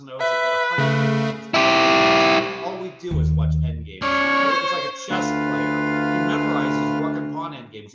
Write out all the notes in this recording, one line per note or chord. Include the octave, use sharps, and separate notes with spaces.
B4 E5
C#3 A3
E4 G4
D#2
C#4 C#5 D5
C5
D2 F4 B4 F5